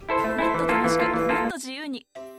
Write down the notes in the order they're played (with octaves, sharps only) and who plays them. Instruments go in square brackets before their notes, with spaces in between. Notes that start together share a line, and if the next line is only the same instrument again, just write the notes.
[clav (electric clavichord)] E4 A4 C5
A3
E4 A4 C5
E3
A#3 F4 A4
E3
A#3 F4 A4
E3
A#3 F4 A4